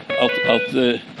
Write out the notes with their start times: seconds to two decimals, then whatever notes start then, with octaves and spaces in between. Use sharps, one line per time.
0.10 C#5
0.29 B4